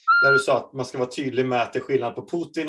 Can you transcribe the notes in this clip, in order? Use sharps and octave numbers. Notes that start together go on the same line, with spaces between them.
E6
F6